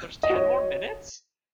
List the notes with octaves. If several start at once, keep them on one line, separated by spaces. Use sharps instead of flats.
D#5
F#4
C#5